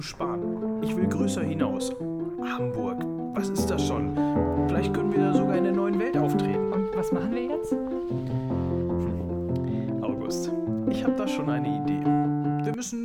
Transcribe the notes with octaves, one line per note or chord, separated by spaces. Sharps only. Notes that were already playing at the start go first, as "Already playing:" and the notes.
F3
A3
A3
A3
G2
C4
G2
C4
B4
E3
F4
B3
B4
B3
E3
B3
G3
E2
D3
D3
D4
E2
D3
G3
F4
D3
C4
F4
F4
F4
D3
G3
A4
A4
A4
C4
F4
A4
C4
F4
C3
C3
F2
F3
F2
F2
F3
C3
A2
E4
C4
F3
E4
A2
C4
C4
D4
D3
D3
D3
D3
D3
D3